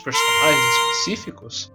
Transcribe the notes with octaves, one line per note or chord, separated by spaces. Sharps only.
A#4 C6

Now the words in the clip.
personagens específicos?